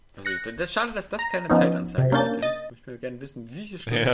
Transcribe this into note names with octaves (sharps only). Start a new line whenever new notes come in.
F#6 A#6 C#7
A#5
F3 B3 C#4 D#4
C3
A#3 C#4 D4 G6 A6
D#5 A6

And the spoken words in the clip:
Also das ist schade, dass das keine Zeitanzeige hat, ja. Ich möchte gerne wissen, wie viele Stunden Ja.